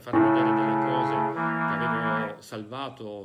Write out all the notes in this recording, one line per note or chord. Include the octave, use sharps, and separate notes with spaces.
A2 C#3 A3
E3 A#3